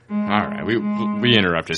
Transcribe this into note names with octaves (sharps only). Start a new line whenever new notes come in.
G#3
G#3